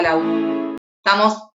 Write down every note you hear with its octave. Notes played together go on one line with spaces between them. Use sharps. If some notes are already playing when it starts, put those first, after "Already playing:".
Already playing: E4 G#4
E3 A3 C#4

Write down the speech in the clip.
el auto. Estamos